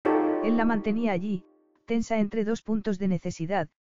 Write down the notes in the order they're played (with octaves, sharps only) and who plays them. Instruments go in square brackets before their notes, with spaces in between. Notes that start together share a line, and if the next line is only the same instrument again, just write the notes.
[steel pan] D#4 F4 G4 A4 C#5